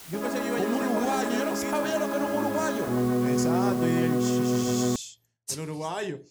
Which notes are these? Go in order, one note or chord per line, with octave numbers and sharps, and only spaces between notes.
G#3 C#4 E4 G#4
G#3 C#4 E4 G#4
G#3 C#4 E4 G#4
B2 G#3 B3 F#4
B2 G#3 B3 F#4
B2 G#3 B3 F#4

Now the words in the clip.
Yo pensé que iba a Un una escuela uruguayo. Yo no sabía lo que era un uruguayo. Exacto, y el, el uruguayo.